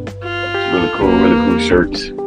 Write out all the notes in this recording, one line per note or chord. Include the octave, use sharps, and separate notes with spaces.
F4
A#3